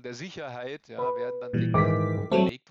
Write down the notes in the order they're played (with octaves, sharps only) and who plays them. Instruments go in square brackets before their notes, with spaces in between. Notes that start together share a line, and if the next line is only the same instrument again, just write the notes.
[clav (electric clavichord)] B4
[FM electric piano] A#2 E3 G3
[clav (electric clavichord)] G#2 D#3 E3 [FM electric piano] D6 B6
[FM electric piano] F#3 G3 C4 [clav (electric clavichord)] A3